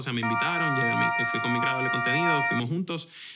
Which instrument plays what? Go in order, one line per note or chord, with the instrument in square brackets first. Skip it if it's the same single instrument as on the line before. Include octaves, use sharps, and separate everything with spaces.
[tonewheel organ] F5 A#5 D6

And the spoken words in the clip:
o sea, me invitaron, llegué a mi, fui con mi creador de contenido, fuimos juntos